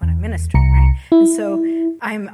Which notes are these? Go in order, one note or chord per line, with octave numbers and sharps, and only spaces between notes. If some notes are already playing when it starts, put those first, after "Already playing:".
E2
C2 A#5 C#7
E4